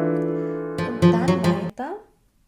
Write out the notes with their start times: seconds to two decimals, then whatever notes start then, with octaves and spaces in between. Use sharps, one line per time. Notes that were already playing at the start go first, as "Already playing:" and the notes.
Already playing: E3 A3 D4 F4 A4
0.78 F3
1.02 F3
1.28 F#3
1.44 F3